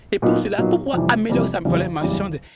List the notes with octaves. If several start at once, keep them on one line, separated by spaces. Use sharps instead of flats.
A#2 F#3 B3 D#4
A#2 F#3 B3 D#4
F2 C3 E3 G3
F2 C3 E3 G3
F#1 E2 C#3 E3 G3
F#1 E2 C#3 E3 G3